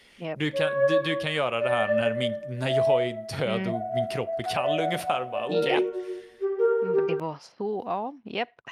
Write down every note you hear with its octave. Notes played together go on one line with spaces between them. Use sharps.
C#5
D5
E5
E5
F#5
E5
E5
F#5
D5
E5
F#5
F#5
D5
A#4
F#4
G4
A#4
A#4
G4